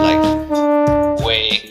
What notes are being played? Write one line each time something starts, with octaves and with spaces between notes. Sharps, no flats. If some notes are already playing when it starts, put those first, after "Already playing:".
Already playing: D#4
D4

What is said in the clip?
like, güey,